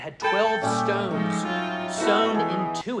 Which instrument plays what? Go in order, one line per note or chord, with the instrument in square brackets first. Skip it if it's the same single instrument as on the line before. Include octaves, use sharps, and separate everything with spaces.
[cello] A4 [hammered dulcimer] G5 B5
[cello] A#2 [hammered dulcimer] G3 A3 C#4
[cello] F3 G#3 [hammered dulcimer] D#4
[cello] F#3 F4
[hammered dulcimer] A3 B3 A4 [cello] E4 F#4
[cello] E3 [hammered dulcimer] G#4